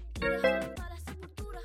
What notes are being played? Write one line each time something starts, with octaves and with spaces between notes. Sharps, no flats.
C2 A#4 C#5
C2 C5 E5